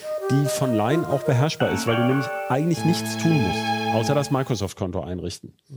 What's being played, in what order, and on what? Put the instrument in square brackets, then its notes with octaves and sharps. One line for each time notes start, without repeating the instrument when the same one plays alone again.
[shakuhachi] D#5
G4
D#5
D#5
F4
D#5
A#4
[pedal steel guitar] A3 A#3 C#4 E5 F#5
C#5 D5 F5 G5
G4 A4 D5 C#6 F#6
[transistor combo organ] A2 [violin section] A4 G#5